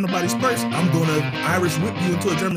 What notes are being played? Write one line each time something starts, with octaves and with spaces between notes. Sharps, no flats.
C4 F4
A#2
G3 C4 F4
A#2
G3 C4 F4
C3
D#3 C4 D#4
C3
D#3 C4 D#4
G2
D#3 C4
G2
D#3 C4
G2
G3 A#3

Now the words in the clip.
nobody's purse. I'm gonna Irish whip you into a German